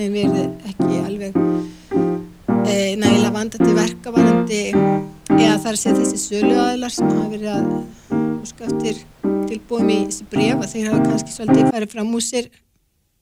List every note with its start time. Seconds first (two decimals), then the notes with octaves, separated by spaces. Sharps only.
0.23 C3 F3 D#4 G4
0.79 C3 F3 D#4 G4
1.35 F3 D#4 G4
1.91 F3 D#4 G4
2.48 A#2 G3 A#3
3.04 A#2 G3 A#3
3.60 F3 A#3 F4
4.16 F3 A#3 F4
4.73 D#3 G3 D#4 G4
5.30 D#3 G3 D#4 G4
5.86 G3 C4 D#4 G4
6.42 G3 C4 D#4 G4
6.98 D#3 G3 A#3 F4
7.54 D#3 G3 A#3 F4
8.10 D#3 A#3 G4
8.67 D#3 A#3 G4
9.23 G3 D#4 G4
9.79 G3 D#4 G4
10.35 C3 D#3 A#3
10.92 C3 D#3 A#3
11.48 C3 D#3 C4 G4